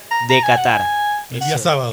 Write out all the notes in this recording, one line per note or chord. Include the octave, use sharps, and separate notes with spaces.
A#5
A#5
G#5
F#5
G#5
F#5